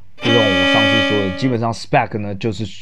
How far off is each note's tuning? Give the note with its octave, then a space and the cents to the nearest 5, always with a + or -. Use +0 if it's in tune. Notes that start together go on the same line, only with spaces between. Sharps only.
C#4 +0 D5 +20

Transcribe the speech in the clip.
就像我上次说的，基本上 spec 呢，就是